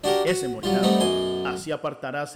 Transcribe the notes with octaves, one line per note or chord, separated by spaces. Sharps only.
D4 F#4 G4 A#4
F#4
F#3 G3 F4
G3 A3 B3 C4 D#4
B1 F#2 G#5 C6